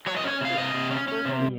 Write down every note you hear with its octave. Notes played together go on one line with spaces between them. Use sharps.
F#3 C#5
D#5
C#4 C#5
C3 F5
C3 D#5
C3
C#4
C#4
C3